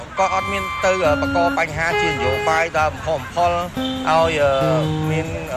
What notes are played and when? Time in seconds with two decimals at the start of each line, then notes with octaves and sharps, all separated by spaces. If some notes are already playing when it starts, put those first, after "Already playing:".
0.17 C6 D6
1.05 C#4 F6
1.90 G#4
2.19 G#4
3.77 C4
4.61 D#3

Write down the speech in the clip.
ក៏អត់មានទៅបកកបញ្ហាជានយោបាយដល់បំផុសបំផុលឲ្យមាន